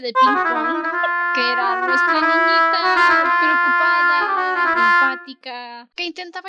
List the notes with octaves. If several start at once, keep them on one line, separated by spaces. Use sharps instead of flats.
C5
G#4
F#4
E4
D#4
E4
D#4
E4
F4
G4
F#4
F#4
F4
E4
D#4
E4
F#4
F4
E4
F4
G#4
G4
F#4
F4
E4
F4